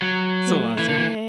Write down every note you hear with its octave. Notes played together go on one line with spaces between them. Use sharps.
F#3
E3
D3
E3